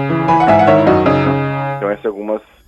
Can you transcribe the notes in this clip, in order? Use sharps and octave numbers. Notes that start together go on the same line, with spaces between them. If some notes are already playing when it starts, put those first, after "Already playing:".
Already playing: C#3
E3
E3 G#5 B5
F#5
G#2 E5 G#5
F#5
D#3 C#5 E5
E4
F#2 D#4 F#4
C#3 D#4
C#3